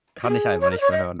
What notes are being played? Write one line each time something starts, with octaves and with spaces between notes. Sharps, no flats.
F#4
G#4
C#5
A#4
D#5
C#5
D#5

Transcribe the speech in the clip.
kann ich einfach nicht mehr hören.